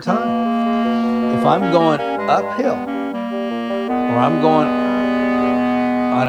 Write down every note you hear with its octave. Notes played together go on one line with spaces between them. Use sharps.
B2 A#3
B2
G#3
G#3
B2
B2
B2
B2
B3
G3 A#3 C#4
G3 A#3
G3 A#3 C#4
G2 G#3
G2 G#3
G2
G#3 B3
G2
A#3 C#4
G3
G3 A#3
G3
A#2
G3
A#2 G#3 B3
A#2
G3
G3
G2
G3
G3
G3
G2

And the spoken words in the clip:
time. If I'm going uphill or I'm going on